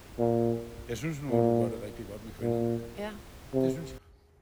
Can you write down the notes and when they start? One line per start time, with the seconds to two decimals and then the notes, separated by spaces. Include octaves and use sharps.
0.19 A#2
1.30 A#2
2.42 A#2
3.53 C3